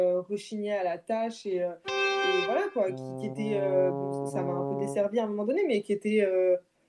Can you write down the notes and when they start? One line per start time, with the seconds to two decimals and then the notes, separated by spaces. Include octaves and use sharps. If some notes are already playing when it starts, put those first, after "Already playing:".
1.89 G4 C5 G5
2.88 C3
3.36 C#3
4.31 C#3